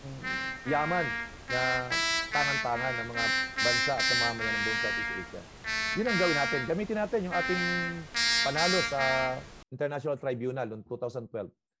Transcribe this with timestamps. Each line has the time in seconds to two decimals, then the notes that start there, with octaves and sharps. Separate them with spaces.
0.24 C4
0.66 A#3
1.49 C4
1.91 E4
2.32 A3
2.74 A#3
3.15 C4
3.57 C4
3.98 C4
4.40 A#3
5.65 A3
6.07 A#3
7.32 C4
8.15 A#3
8.56 A#3
8.98 A#3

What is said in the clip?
yaman na tangan-tangan ng mga bansa at ng mamamayan ng buong Southeast Asia. Yun ang gawin natin. Gamitin natin yung ating panalo sa International Tribunal noong 2012